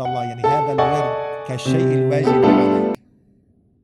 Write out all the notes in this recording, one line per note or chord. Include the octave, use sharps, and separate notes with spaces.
F#5
A4 A5
A4 D5 D#5 F#5 G#5 C#6
C3
B3 G4 A4
G3 A3 B3 D4 F4 A4